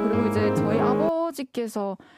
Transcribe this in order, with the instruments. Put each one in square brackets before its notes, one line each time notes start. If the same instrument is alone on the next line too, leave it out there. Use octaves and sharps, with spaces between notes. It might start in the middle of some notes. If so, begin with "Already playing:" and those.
Already playing: [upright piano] G#3 [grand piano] C#4 E4
[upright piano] G#2 [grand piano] A#3
[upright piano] G#2
[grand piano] C4
[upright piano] D#3
[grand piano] C#4
[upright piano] G#3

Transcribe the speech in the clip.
그리고 이제 저희 아버지께서